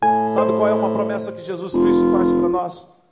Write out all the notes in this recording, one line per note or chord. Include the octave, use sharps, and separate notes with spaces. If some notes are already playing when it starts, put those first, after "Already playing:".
A2 G#5
C5
F1 F4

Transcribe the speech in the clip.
Sabe qual é uma promessa que Jesus Cristo faz para nós?